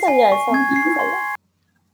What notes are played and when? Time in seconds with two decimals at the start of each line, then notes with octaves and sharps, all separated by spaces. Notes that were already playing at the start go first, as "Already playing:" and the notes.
Already playing: C7
0.08 G#5
0.32 C#6
0.54 G#6
0.76 C7
0.99 C6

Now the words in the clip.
sabía eso, sí sabía.